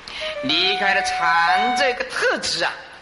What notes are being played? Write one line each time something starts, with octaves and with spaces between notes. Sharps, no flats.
D#5
D5
F5
F#5
G#5
F#5